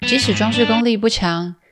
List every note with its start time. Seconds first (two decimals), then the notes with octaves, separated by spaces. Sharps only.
0.03 B3
0.22 G#2
0.54 D4